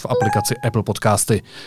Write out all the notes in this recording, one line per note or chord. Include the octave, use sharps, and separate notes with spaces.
B4
G5
G#5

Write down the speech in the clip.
v aplikaci Apple Podcasty.